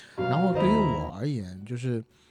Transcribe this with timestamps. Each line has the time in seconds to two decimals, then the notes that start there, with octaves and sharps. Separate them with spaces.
0.18 F#2 B2 F5
0.54 D#2 E4 C5 D#5 A#5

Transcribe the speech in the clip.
然后对于我而言，就是